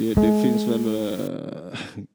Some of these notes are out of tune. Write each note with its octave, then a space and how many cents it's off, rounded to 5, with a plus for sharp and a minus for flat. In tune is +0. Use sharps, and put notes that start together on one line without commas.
G#3 +35